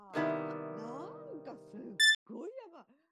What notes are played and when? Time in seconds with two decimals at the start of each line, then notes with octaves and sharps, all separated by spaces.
0.13 C3 D#3 G3 B3 E4
2.00 A6